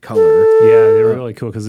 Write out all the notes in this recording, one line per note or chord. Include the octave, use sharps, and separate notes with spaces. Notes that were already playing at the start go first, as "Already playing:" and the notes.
A4